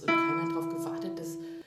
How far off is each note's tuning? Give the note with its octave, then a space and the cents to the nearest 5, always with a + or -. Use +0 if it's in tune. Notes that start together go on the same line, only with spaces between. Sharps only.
E4 +15